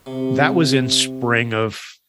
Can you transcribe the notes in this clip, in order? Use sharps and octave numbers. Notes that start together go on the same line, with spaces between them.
C3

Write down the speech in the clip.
that was in spring of